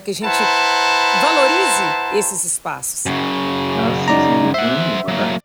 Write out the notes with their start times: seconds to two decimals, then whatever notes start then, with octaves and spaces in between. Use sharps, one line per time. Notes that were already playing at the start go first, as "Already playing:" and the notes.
0.24 E4 B4 C5 F#5 A5 A#5
3.06 F#2 C#3
4.08 D#4 D5 A#5
4.54 C5 E5 F#5
5.08 F#3 A#3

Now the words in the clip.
Que a gente valorize esses espaços. Ah, sim, sem dúvida nenhuma, né?